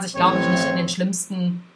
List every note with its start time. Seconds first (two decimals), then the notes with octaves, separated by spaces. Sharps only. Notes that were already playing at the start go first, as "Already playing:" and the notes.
0.16 A1 C4 C#5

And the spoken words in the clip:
sich, glaube ich, nicht in den schlimmsten